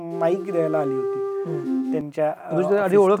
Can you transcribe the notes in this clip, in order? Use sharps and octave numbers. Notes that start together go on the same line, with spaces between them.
G4
G4
F4
G4
F4
C4
C4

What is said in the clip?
माईक द्यायला आली होती. त्यांच्या आधी office ओळख.